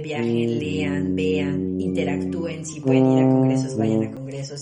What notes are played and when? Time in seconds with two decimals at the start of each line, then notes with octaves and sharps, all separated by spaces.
0.16 A#2
0.61 F#2
2.85 C3
3.75 A2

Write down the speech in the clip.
viajen, lean, vean, interactúen, si pueden ir a congresos, vayan a congresos,